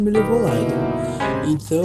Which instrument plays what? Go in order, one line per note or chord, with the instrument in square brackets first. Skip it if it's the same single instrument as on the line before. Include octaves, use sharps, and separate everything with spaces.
[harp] B2 G3 B5 [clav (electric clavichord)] D#3 G4 [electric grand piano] A#4
[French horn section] B2 E4 [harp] D3 [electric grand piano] A#3 D#4
[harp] F#2
[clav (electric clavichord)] C3 G#3 C#4 [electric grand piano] C5 G#5 B5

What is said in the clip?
me levou lá, entendeu? Então,